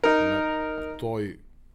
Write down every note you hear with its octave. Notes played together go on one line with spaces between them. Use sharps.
D#4 A#4